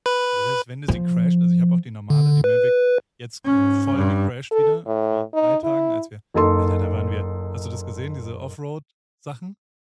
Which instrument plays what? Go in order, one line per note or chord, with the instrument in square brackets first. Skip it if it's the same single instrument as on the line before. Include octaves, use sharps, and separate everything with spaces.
[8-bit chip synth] B4
[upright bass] F3
[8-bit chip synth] D3
B4
[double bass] G#2 C#4
G2
[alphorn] A4
A2
D#4
E4
[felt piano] F#1 D#4 A4 C6